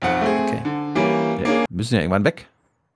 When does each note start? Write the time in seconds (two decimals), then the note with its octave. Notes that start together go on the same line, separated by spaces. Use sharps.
0.02 B1 F2 F#5
0.21 A3 C4 G#4
0.65 D3
0.95 E3 G3 A#3 C#4
1.45 A#3 C#4 D4 G#4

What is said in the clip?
Okay. Ja, müssen ja irgendwann weg.